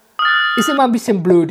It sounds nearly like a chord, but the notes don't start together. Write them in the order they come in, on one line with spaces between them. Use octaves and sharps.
D#6 F6 A6 F#6